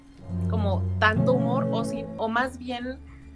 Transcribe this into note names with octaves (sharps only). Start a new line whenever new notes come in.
F#2 F3
B2 D3 E3 F3 A3 C#4